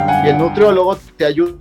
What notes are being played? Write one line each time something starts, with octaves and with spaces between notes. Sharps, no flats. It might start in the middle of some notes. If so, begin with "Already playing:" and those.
Already playing: F#2 D3 G3 F5 G5
F#5 G#5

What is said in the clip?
Y el nutriólogo te ayuda